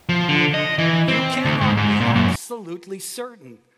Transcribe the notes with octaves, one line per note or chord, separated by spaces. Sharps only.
F3
D3
D#5
E3
C4
D2
G#2
G#2
A#2
F#2